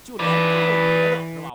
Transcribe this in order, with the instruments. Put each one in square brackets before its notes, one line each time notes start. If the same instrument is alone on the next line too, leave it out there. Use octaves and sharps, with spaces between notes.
[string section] E3 [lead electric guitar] B4 D5